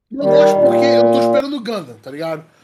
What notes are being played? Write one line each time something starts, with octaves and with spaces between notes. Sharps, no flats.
D#3 G3
A#2